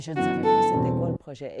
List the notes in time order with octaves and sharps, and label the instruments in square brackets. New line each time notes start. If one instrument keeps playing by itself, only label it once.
[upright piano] G1 F#2 E3 B3 E4 [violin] F#4
[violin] A4
[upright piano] E1 E2 B2 G3 C4